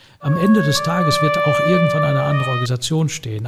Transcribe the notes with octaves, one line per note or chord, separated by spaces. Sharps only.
C#5
D5
D#5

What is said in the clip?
Am Ende des Tages wird auch irgendwann eine andere Organisation stehen.